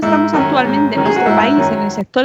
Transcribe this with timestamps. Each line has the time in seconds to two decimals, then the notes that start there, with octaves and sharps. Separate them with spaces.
0.02 G#2 E4
0.33 D#3 F#3 C#4
0.64 G#2
0.95 D#3 F#3 C#4
1.05 G#4
1.16 F#4
1.26 G#2 E4
1.56 D#3 F#3 C#4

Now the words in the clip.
estamos actualmente en nuestro país, en el sector